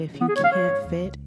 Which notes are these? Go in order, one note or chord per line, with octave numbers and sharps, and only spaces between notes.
B3
G#4
C#5
F5
C#5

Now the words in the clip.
if you can't fit